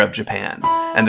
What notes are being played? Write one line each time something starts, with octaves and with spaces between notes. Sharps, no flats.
E4 B5